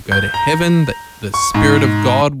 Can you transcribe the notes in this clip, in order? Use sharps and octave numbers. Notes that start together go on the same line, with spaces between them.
G6
A#5
C#6
G#2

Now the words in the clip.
go to heaven, that the Spirit of God